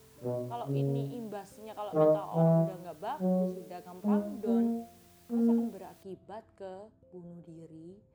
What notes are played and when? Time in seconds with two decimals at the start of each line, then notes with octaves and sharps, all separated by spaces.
0.23 B2
0.65 C#3
1.92 D#3
2.33 E3
3.18 F#3
4.03 G#3
4.45 A#3
5.30 A#3